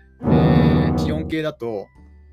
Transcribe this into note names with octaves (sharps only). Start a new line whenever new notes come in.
F#1 D#2 E3 B3